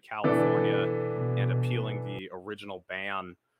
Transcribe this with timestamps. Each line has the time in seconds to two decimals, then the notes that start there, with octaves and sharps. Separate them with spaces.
0.24 B2 E3 B3 D4 A4 D5
0.70 B2
1.15 B2